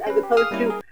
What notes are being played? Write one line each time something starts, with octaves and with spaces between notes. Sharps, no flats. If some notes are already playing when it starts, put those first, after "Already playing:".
C#4 B4
G4
G#4 F5 D#6 F6
G3 A#3 C#4 E4
G#4 A#4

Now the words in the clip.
as opposed to